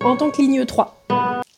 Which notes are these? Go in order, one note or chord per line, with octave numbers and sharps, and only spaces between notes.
C#5
B3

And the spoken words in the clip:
en tant que ligne 3.